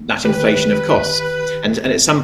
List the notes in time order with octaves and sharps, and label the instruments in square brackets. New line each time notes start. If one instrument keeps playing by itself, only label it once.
[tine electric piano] D#3 G4 [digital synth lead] B4